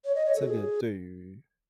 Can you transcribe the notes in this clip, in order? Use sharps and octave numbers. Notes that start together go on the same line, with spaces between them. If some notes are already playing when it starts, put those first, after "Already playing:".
C#5
D#5
C#5
A4
F#4
G#4